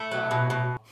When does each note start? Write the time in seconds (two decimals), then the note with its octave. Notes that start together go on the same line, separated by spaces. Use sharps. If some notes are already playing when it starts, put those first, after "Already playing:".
Already playing: A3 E4
0.11 F#3
0.31 B2
0.50 B2